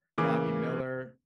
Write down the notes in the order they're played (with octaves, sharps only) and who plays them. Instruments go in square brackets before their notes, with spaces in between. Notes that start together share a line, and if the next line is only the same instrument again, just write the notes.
[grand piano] C#3 E3 A#3 D6